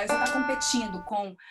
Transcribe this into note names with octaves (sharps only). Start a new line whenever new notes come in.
D4